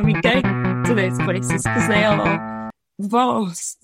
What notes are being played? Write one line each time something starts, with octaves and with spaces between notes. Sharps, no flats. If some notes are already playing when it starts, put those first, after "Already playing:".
D#3
E3
F3
F#3
B2 G3
F#3
F3
D#3
E3
A2
E3
F3
D#3
E3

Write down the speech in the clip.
we go to those places because they are vast